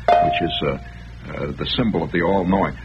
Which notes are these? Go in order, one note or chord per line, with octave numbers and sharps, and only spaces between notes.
D#5 F5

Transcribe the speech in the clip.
which is uh, uh, the symbol of the all knowing.